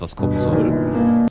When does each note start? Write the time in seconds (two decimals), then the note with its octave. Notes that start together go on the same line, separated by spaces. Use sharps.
0.19 G2 B2
0.36 B2
0.44 D#3
0.52 A#2
0.70 G1
0.94 A#3